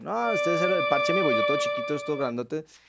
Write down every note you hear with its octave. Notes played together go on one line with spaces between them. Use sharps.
D5 D6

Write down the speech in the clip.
No, usted es el del parche mío, pues yo todo chiquito, todo grandote.